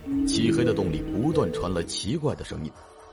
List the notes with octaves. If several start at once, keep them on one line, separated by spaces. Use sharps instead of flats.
C#4
D#4
F#2 D#3 G#3 E4
E4
B4
A4
D#4
D#4
D#4
B4
A4
A4